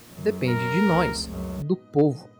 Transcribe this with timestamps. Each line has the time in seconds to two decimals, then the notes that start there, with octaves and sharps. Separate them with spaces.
0.13 F#2
0.48 A#4
0.86 F1 C#2
1.28 C#2 F#2